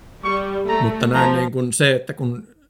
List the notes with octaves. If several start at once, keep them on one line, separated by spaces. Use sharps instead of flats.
G3 C#6
A3 A#5
F3 A#5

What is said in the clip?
mutta näin niin kuin se, että kun